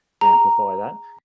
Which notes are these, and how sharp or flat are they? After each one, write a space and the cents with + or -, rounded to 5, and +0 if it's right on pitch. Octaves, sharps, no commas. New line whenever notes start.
G#4 -15 A#5 +0